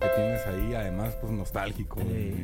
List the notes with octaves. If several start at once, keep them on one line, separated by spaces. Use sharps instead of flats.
C5 E5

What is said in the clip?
Que tienes ahí, además, pues nostálgico. Sí.